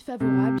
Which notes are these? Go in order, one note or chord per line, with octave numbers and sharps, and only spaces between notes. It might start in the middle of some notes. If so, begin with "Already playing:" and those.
C3